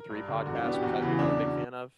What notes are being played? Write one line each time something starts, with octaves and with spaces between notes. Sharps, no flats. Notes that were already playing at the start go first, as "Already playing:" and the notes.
Already playing: A#4
G2
D3
E2 F#4
D4
B2 B3
G4
E2 F#4
C#3 E3
E2 D4
B2